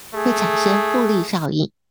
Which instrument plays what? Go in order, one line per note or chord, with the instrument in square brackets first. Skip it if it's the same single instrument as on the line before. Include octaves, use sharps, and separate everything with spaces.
[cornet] A3 [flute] G#4